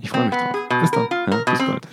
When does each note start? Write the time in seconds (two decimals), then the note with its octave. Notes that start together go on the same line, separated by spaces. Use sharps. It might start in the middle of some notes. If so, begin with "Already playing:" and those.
0.14 C4
0.32 B3
0.54 G#4
0.70 B2
0.93 A#4
1.11 F4
1.32 A#4
1.47 B2
1.59 C4